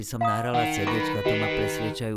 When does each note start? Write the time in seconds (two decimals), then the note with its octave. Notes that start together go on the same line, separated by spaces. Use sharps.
0.21 F5 A#5 D#6
0.54 D#3 F#5
0.87 B4 A#5 B5 C#6 D6 A#6 D7
1.25 D#3 G4 D#5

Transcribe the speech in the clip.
som nahrala CD, a to ma presviečajú